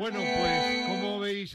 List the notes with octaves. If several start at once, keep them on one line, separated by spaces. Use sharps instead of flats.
A3 B3 G5 B6 C#7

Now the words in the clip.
Bueno, pues, ¿cómo veis